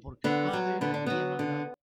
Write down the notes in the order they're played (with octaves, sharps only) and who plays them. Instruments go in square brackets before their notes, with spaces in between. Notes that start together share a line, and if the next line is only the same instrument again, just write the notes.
[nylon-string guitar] D3 B3
F#3
D3 B3
D4
F#3 B3
D3